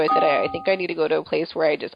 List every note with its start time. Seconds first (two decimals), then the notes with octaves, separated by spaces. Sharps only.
0.08 C#4 G5 D#6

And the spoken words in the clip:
I said, I, I think I need to go to a place where I just,